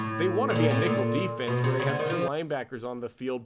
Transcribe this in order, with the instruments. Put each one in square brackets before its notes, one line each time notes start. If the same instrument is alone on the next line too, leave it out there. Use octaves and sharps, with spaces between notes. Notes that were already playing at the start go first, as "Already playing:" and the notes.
Already playing: [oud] A2
A2
A#2
A2
A#2
B2
C3
C#3
D3
D#3
F3